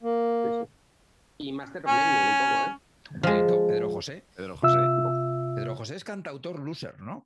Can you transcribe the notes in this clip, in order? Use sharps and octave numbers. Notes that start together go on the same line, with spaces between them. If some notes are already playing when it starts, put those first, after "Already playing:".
A#3
C#4
F3 G#3
C3 F4 E5 E6